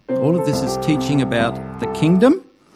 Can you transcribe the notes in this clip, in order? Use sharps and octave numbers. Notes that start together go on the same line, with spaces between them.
C3 C4 C5
A4
C2
G4
C3
C2
G3 A4